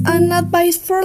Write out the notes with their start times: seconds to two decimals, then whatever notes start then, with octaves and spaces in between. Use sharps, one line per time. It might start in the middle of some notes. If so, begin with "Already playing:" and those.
Already playing: G#2 D#3 F#3 B3
0.08 F4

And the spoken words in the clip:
an advice for